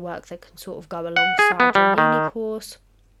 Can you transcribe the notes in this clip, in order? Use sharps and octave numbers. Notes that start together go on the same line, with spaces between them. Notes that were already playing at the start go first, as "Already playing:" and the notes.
F#5
G#4
B3
G3
D#3